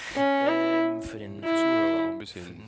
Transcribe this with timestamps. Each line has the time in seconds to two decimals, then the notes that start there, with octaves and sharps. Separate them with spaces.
0.16 C#4
0.48 E4
1.44 E4